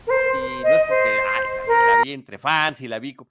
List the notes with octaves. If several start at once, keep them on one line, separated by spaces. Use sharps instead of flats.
A#4
C5
D#5
C5
A#4